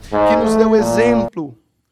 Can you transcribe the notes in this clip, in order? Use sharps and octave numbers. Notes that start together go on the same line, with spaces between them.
G#2
A3
A#2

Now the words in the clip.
que nos deu exemplo,